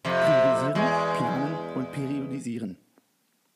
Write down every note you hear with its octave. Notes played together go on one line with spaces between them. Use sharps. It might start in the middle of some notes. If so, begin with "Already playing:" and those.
F2 C3
E2 G#3